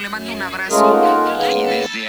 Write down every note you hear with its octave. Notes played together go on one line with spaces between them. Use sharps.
F#2
G#3 A3 C#4 F4 G#4 A#4
A#3 D#4 F4 A#4 F#5
C#3 A#3 B3